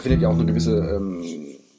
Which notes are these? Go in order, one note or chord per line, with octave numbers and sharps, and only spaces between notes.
E2 E3